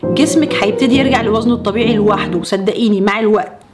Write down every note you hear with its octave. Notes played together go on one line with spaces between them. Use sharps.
A#1 A2 F#3 C5
C#5
B4
A#4
F1 E2 B2 G#3
D#2 D#3 G3 A#3 D4